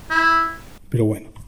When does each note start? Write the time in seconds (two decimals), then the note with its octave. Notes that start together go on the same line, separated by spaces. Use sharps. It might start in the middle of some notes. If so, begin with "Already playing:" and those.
0.11 E4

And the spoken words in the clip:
Pero bueno,